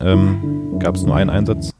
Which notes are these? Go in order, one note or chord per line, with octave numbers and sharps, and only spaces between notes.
G1 E4
D3
F#2
D2
E3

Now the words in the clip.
ähm, gab es nur einen Einsatz,